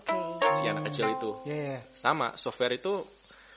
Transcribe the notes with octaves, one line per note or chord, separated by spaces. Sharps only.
E4
C4 F4 A#4 C#5
C4